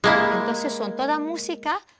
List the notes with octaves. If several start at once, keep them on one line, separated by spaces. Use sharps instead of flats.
G#3 A#3 E4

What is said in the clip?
Entonces son toda música